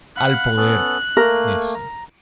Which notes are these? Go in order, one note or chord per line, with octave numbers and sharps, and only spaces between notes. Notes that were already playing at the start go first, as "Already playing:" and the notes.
F5 F#5 B5 F#6
B3 C#4 A4
A3 A#3 A#4
A#5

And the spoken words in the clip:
al poder. Eso.